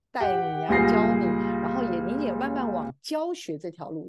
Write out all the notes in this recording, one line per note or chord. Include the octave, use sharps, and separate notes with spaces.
G4 F#5 G5
C#2 A#2 G3 G#4 A#6 C7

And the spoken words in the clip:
带你啊，教你，然后也你也慢慢往教学这条路。